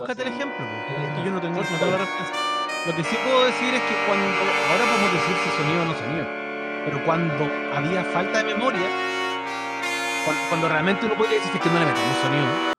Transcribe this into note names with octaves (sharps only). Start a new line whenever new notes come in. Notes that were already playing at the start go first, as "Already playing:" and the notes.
D#3 F#3 B3 D4 F4 B4
C5
C#5
D5
D#5
G2 D3 G3 A#3 C#4 E5
D#5
A4
G#4
D3 F#3 A3 D4 F4
G4
G#4
G4
A#2 F3 A#3 C#4 F#4
G4
F4
F#4
F#4
A#2 G3 B3 E4 G4
F#4
F#4